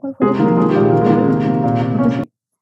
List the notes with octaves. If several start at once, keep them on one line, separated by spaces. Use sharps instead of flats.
C3 G#3 G#4
D#3 A#3 A#4
F3 G#3 G#4
G4
A#2
G#4
D#3 A#4
G#3 G#4
D#3
C3 A#3 A#4
C3
A#2
A#2
C3 C#4 C#5